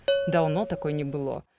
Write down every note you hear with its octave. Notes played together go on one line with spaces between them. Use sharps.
C#5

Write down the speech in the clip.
Даўно такой не было.